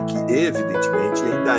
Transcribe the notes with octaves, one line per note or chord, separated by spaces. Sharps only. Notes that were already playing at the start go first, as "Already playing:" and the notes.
Already playing: A2 E3 E5
D#5
C#5
B4
G#4
E4
C#4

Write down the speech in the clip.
que, evidentemente, ainda